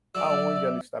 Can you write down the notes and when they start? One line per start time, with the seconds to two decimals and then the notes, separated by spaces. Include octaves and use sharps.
0.15 F#3 D5 E5 E6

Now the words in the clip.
aonde ela está